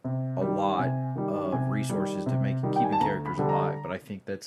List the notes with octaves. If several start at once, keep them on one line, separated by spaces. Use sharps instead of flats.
C3
D#3 G3
C3 G#5
D#3 G3
C3 G#5
D#3 G3
C3
D#3 G3
G5
G#5
A5
D2 A#5
B5
D3 G3
A#5